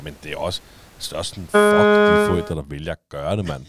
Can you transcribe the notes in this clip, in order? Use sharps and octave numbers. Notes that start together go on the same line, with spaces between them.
G#3